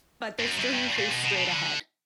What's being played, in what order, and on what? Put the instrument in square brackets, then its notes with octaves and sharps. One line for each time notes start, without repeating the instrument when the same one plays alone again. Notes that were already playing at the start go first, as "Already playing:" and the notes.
[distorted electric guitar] G2
F#2
F#2
G2
A#2
B2
B2
B2
E3
D3